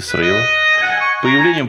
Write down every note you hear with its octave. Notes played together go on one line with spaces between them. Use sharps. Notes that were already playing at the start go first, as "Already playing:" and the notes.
B4
D#5
F#5
G#5
C#6
A#5
G#5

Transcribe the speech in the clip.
срыва, появлением